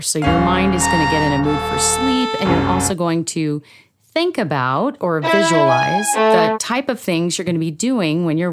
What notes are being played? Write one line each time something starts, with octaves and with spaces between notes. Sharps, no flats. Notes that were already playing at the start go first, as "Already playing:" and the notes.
D#1 C#4 F5
A#5
A4
F#1 C2 F#2
E4
G#5
A3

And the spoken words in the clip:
So your mind is going to get in a mood for sleep, and you're also going to think about or visualize the type of things you're going to be doing when you're